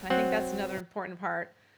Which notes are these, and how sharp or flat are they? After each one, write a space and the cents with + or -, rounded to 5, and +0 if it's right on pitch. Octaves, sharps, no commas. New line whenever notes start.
F#3 +0 C4 +0 F#5 +0